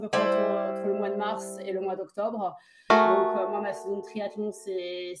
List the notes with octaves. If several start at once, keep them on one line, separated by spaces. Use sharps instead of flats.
G3 E4 C5
A3 F#4 G#4 A#4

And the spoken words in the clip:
peu près entre le mois de mars et le mois d'octobre. Donc euh, moi, ma saison triathlon s'est